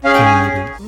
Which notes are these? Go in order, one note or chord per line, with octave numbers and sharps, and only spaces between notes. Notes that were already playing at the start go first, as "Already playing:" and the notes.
C#4 G#4 F5
G5
G#5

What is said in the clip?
気に入る。うん。